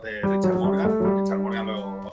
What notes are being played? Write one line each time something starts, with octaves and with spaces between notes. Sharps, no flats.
G3
F#3
F#3
G3
A3
F#3
G3